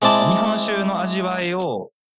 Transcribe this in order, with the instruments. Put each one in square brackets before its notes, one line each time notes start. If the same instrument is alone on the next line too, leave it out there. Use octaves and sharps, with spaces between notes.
[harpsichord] G#3 C4 E4 D5 A5